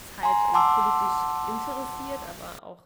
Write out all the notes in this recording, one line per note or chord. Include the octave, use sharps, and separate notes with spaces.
G#5 A#5 C6
F#5 A5 C6 D6 E6